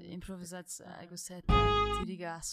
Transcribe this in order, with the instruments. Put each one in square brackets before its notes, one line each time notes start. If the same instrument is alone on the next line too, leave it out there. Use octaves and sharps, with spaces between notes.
[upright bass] G#1 [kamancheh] G#4